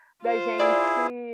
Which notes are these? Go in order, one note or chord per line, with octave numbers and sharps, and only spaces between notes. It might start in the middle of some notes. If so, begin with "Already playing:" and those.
F4 C5
E4 G#4 D5 G#6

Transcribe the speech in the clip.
da gente